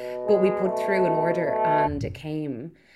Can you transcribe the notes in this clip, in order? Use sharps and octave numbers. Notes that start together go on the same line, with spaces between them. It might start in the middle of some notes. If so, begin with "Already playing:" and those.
Already playing: B2
G#3
A3
A3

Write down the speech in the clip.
But we put through an order and it came